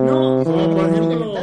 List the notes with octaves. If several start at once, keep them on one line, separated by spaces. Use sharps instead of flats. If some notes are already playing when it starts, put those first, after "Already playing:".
Already playing: C3
E3